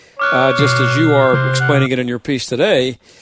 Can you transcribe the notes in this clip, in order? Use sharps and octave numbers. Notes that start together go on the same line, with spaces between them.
C#5 D6 F6 F#6
B2 C7
C3 C5
F#5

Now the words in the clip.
uh, just as you are explaining it in your piece today,